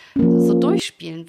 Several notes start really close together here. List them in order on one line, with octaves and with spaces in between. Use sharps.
C#4 A#3 F3